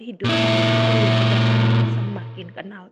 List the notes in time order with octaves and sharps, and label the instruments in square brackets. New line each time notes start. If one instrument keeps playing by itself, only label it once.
[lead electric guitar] A#2 E4